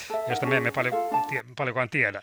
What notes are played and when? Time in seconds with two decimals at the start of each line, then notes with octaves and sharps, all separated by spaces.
0.10 A4 E5
0.30 D#4 A#4 F#5
0.43 C#4 D4 G#4
0.78 E4
0.92 F4 A4 F5
1.11 D4 A5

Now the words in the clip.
joista me emme paljon, tie, paljonkaan tiedä.